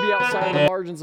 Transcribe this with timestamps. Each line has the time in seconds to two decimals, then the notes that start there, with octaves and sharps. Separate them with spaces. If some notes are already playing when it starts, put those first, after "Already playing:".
Already playing: B4
0.20 B3
0.32 A3
0.41 F#3
0.53 D3